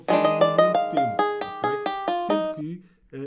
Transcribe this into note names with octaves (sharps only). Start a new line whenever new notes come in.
D#3 G#3 D4
D#5
D5
D#5
F5
F5
G#4
G4
G#4
G4
F4
D#4